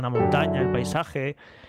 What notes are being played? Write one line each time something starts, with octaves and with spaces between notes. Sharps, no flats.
A4
F#2 D3 F#3 G4
E4
F#4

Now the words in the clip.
una montaña, el paisaje.